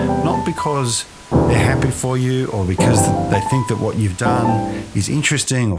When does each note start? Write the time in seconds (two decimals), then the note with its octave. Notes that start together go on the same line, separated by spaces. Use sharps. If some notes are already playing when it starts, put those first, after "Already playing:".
Already playing: E2 C3 G3 B3
0.09 G5
0.34 A5
0.58 B5
1.32 E1 D2 C3 E3
2.78 G1 F2 E3 G3 C4 A5
2.97 G5
3.15 F5
3.34 A5
3.46 A5
3.51 B5
4.25 A1 G2 E3 A3 C4 A5
4.45 A5
4.49 G5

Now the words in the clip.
not because they're happy for you or because they think that what you've done is interesting or